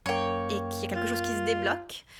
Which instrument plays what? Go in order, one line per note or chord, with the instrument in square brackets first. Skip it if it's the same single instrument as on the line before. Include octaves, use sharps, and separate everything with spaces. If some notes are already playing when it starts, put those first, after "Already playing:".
[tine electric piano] F#2 A#3 [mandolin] C#5 G5
[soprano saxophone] F4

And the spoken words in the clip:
et qu'il y a quelque chose qui se débloque,